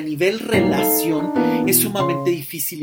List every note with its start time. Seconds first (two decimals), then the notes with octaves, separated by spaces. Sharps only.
0.53 E1 F#3 G3 A#3 D#4 C7
0.78 D#4 A4 F5
1.18 D4 D#4
1.35 E3 A#3 B3 D4
1.62 B2 E3
1.99 C#3 C6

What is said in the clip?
nivel relación, es sumamente difícil